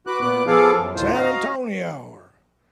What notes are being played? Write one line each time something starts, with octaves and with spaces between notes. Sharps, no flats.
F#4 B4 D6 F#6
A#2 B3 D6 F#6
F3 B3 G#4 A4 F5 D6
F#2
D2 A2 D#3 F4 C5
F#4 D#5 F5 A#5